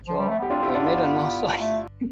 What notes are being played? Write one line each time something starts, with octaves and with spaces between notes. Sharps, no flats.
F3
G3
A3
B3 G4
C4 D4 F4
E4 G4
B3
D4 F4
D4 F4
A3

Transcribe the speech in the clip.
Yo coimero no soy.